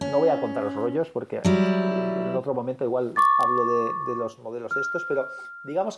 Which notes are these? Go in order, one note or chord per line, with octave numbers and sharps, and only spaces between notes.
C#4
F#3 G3 E4
C#6 D6 A6
F6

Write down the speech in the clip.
no voy a contar los rollos porque en otro momento igual hablo de, los modelos estos, pero digamos